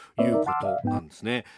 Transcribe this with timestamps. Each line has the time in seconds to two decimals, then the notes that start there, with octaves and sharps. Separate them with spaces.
0.19 A#3 C4 B4 C#5 D5 E5
0.32 D#4 A#4 D5 E5
0.46 F#5 A5 C6 D6 E6 F6
0.63 D5 E5 F5
0.84 G#2 B3 D#4 G5